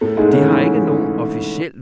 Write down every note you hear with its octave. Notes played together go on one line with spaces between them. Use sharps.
A2 A3
G#2 G#3
C#3 C#4
E3 E4